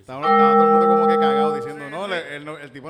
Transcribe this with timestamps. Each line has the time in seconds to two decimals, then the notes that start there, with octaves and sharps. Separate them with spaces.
0.22 G#3 A#4 G5 D6 E6